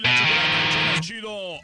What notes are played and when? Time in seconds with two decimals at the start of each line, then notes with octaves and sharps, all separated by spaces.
0.05 B2
0.25 D#3 F3